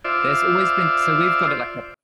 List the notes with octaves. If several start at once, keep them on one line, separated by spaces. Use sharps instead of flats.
F4 C5 D5 E5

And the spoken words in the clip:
There's always been, so we've got it like a,